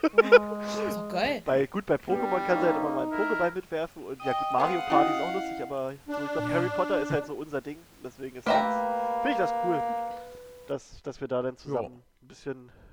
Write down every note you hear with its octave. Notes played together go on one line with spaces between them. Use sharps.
G#3
G3 B3 D4 G4
F#2 A#3 C#4 D#4
E4 A#4 E5
D#5 G5 D#6
G#3 B3 C4 F5 F#5
C#4 E4 F#4 G4 D#5
D4
A3 A#3 G4 B4 E5 G5 A#5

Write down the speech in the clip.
Ist doch geil. bei, gut, bei Pokémon kann sie halt immer mal einen Pokéball mitwerfen. Und ja, gut, Mario Party ist auch lustig, aber so, ich glaube, Ja. Harry Potter ist halt so unser Ding. Deswegen ist ganz. Finde ich das cool, dass, dass wir da dann zusammen ein bisschen,